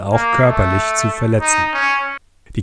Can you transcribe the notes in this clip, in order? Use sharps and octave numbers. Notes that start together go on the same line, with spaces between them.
A#3
A3
D#4
C#4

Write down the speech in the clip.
auch körperlich zu verletzen. Die